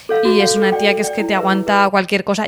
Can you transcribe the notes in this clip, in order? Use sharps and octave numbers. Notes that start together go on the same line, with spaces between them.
A4 C#5 F5
F#4
A4 C#5 F5
A4
D5 G5
A4
D5 G5
E4
G#4 B4 E5
E4
G#4 B4 E5